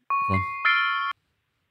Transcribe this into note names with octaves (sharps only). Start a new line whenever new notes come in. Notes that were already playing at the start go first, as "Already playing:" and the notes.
C#6
C7
E6 F6 A6 C7 D7 G7